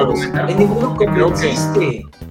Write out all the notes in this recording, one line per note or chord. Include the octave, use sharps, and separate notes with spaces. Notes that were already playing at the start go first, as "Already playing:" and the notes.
Already playing: D2
F#3
D3
D2
D#3
D#3
G2
D#3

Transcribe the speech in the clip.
En ninguno convenciste.